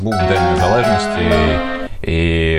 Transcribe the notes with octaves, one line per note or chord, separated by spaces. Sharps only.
E5 F#5
F#3
F5 G5
F#5 G#5
G#3 E5 F#5
A3
D#5 F5
C4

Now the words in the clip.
був День Незалежності і